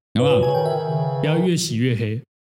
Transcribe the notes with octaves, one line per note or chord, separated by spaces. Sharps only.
G#2 B4
A#2 C#5
B2
C#3 G#5
D#3 G5
E5
C#3
D#3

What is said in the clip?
好不好？不要越洗越黑。